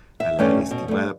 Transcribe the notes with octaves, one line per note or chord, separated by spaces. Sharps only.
E5
G2 A3 C#4 G#5
B2
G2 A3